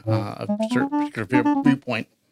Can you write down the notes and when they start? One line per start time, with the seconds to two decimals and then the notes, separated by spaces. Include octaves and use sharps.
0.07 A2
0.49 G#3
0.60 A3
0.71 B3
0.80 C#4
0.92 D4
1.34 D4
1.45 D4
1.55 C#4
1.66 B3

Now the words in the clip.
uh, a certain particular viewpoint